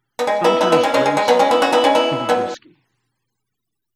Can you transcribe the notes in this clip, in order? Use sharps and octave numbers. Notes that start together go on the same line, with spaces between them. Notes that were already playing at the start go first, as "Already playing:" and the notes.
B3
G#3
B3 E4
B3 E4
B3 E4
G#3 C#4
G#3 C#4
G#3
G#3
F#3 B3
G#3 C#4
B3 E4
C#4 F#4
B3 E4
G#3 C#4
B3 E4
F#3 B3